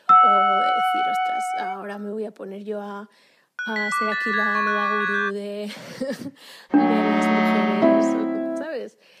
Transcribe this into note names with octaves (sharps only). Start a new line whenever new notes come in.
F#5 E6
F#6
B6
D6
A6
G#6
C#6
F#6
D6
G#6
G6
F#3 A3 D4 D#4
C4 E4 E5